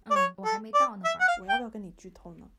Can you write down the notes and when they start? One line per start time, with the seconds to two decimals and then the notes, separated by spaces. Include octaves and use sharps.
0.11 D5
0.16 C#5
0.45 A4
0.74 D5
1.05 E5
1.21 F#5
1.28 F5
1.50 G5